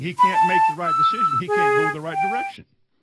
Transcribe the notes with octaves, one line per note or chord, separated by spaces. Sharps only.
B5
A5
E6
G#4
G5